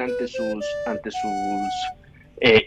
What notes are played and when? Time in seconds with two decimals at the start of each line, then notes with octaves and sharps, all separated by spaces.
0.07 B4
0.34 C5
0.60 D5
1.14 F#5